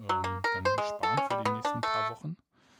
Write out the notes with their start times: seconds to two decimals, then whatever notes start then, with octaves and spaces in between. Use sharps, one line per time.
0.09 F#3
0.24 A#3
0.44 A#4
0.65 C5
0.78 G#3
1.03 A4
1.17 C#4
1.30 G3
1.45 B3
1.65 D4
1.83 A3